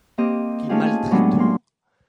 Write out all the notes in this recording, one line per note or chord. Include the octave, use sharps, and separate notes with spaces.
A#3 C4 G4 D#5
A3 C#4 D#4 F4 G4 G#4
G#5
A2 F#3 G#3 B3 D4
A#3 C6